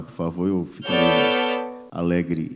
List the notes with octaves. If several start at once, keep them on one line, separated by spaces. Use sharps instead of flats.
B3 A4 C#5 D5 F6 G6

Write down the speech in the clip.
por favor, eu ficarei alegre